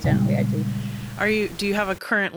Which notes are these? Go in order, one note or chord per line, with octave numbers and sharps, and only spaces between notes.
A#2 C#3 G3 G#3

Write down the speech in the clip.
generally I do. Are you? Do you have a current